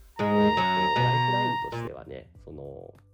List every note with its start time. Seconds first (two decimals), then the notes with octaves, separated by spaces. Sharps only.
0.19 G#2 G#3 A#5
0.57 F#2 F#3
0.96 B2 B3
1.72 A#2